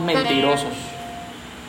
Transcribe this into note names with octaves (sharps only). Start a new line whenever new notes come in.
C4
A#3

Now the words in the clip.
mentirosos.